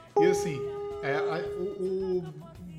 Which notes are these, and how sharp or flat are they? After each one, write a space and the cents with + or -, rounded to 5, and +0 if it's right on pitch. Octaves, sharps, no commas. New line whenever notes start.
G#4 -30